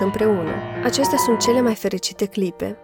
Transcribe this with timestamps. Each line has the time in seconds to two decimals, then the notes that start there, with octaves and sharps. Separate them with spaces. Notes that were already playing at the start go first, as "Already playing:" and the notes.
Already playing: G#2 B5
0.20 A#1
0.47 A#1
0.75 F3
1.02 F#3 A#5
1.17 B5
1.31 G#2
1.45 B5